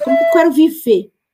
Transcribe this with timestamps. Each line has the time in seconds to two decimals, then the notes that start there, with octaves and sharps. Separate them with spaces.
0.01 D5
0.07 E5